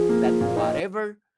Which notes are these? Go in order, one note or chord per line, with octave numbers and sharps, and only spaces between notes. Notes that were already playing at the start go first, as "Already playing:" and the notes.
Already playing: F3 G#4
A#3
F3
A#2
D#4